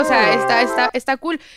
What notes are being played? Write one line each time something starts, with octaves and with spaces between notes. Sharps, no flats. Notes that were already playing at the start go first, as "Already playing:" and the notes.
Already playing: C5
G4
G4
G4
E4
A4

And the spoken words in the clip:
O sea, está, está, está cool.